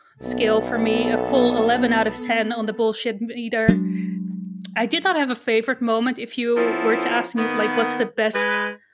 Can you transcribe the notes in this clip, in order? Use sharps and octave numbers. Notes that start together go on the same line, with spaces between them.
B1 B3 A4
F#3 G#3 D4
F3 B3 C#4 E4 A4
D#3 A#3 B3
G#3 B4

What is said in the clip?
scale for me, a full 11 out of 10 on the bullshit meter. I did not have a favorite moment. If you were to ask me, like, what's the best